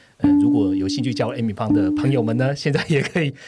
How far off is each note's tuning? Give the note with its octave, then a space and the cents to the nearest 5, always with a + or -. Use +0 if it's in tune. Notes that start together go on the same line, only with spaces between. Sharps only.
D4 -25
D4 +25